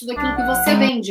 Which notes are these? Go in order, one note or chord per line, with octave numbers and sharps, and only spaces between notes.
C2 D4
A#1 F#5
G#3 B3 C4 D#4